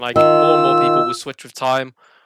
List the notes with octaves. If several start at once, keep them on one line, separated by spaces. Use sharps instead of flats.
D#3 F4 E6